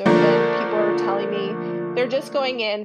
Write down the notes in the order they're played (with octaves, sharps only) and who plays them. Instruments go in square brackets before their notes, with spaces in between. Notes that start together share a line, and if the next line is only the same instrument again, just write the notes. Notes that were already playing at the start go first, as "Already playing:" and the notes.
[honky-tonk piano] D3 F3 A3 A#3 D4 A#4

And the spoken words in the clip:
open, people are telling me they're just going in